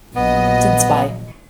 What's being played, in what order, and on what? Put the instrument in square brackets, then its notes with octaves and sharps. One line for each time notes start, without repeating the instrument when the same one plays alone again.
[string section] A#1 F#3 D#5 [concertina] B3